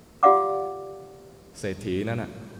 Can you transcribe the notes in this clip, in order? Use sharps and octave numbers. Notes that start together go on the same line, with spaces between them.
F4 G4 D5 F5 F#5 D6